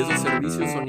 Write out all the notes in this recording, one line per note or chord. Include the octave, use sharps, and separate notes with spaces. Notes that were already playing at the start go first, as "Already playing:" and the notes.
Already playing: E3
C2 D4 F#4
E2 C4 E4
E2
D3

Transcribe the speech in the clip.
esos servicios son